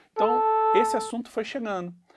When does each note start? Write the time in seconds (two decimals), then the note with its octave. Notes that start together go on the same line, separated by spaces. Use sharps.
0.18 A4